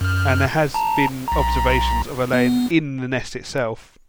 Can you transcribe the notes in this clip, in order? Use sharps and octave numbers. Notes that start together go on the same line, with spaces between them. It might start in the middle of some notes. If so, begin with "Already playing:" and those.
F#2 F6
A5 A#5
B1 A#5
B3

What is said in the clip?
and there has been observations of her laying in the nest itself.